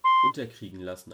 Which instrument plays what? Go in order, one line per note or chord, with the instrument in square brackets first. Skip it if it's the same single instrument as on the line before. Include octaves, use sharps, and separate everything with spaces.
[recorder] C6